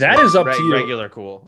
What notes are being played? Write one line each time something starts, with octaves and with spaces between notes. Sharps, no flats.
D6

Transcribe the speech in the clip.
That is up to you. Regular cool.